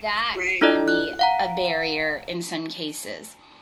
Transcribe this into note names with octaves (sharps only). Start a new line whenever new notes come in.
D4 E4 F4 A4 D5 D#5
F#6
F5 F#5 A#5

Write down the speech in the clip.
That right. can be a barrier in some cases.